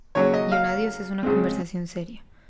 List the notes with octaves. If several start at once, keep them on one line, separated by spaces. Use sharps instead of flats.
D#2 C#3 F#3 C#4 C#5
D#5
F5
C#2 C#3 G#3 C4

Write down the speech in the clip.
Y un adiós es una conversación seria.